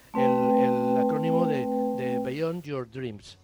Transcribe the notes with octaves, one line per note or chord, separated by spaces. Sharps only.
A3 C4 B4 G5